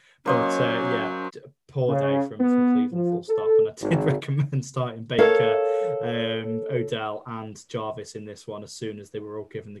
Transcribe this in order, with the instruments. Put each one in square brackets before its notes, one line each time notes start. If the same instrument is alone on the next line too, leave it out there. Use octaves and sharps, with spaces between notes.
[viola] F#3 [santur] A#3 C5 D#5 [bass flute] C#4 [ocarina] C#5
[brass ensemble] C#3
B3
F3
A4
G#1
[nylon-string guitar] A4 A#4 C#5 F5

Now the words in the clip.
But uh, yeah, poor day from from Cleveland, full stop. And I did recommend starting Baker, um, Odell, and Jarvis in this one as soon as they were all given the